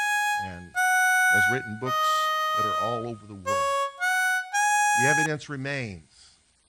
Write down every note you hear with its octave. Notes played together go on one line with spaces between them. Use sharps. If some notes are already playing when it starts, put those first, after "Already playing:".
Already playing: G#5
F#5
D#5
C#5
F#5
G#5